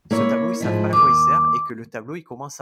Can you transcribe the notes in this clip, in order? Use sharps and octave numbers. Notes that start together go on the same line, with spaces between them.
A#3 E4 C#5
G#2 F3 E4
D#2 D6